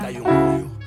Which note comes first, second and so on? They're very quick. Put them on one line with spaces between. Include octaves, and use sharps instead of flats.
F#4 E4 C#3